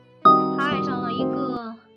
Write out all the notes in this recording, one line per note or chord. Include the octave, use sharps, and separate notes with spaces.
D#3 G3 C4 D#4 F#4 D#6
D#3 G3 C4 D#4 F#4
D#3 A3 C4 F#4 C5